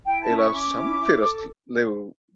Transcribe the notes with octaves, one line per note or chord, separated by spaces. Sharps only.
E4 G5
A5
C#4
C#6
C#4 D6
E4
E4
A4